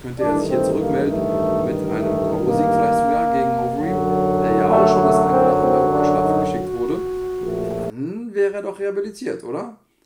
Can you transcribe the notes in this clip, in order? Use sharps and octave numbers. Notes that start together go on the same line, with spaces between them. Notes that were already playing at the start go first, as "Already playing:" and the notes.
A1 G2 D#3 A3 D4
C4
A#3
A3
A3
A#3
F#2 D3 F#3
A3
A3
C4
C4
D4
D#4
F#4
A#1 A#2 A3